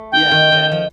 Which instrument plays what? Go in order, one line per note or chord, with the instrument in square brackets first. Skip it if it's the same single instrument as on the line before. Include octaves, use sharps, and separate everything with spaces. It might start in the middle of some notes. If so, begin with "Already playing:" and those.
Already playing: [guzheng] A3
[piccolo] G5
[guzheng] D#3
D#3
F3